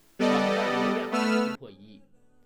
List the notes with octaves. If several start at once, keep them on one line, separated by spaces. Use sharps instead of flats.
G3 B3 A4 D5 D#5
A3 B3 B4 E6 F6